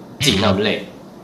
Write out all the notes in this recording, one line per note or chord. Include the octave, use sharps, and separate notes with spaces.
D3
E2
G2